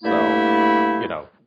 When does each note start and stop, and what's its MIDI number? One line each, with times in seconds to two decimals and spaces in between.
0.03 1.08 43
0.03 1.08 50
0.03 1.08 57
0.03 1.08 58
0.03 1.08 64